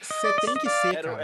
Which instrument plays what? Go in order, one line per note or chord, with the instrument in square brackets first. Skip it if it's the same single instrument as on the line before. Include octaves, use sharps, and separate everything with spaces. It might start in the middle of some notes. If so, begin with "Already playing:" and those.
[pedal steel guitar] D#5
[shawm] D5
[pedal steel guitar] D#5
D5
D#5
[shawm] D5 [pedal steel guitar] F5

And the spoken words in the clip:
Você tem que ser, Era, cara.